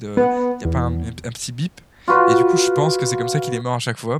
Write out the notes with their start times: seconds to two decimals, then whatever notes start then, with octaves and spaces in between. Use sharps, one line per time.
0.17 B3
0.65 E2
2.08 F4 F#4 B4